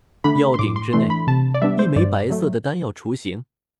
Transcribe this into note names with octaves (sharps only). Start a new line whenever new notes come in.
D3 A3 D4 B5
C6
A2 D6
C6
E3 A3 D4 C6
B5
C3 A5
D5
G3 B3 D4 E5
C5
G2 D5
F#3 A3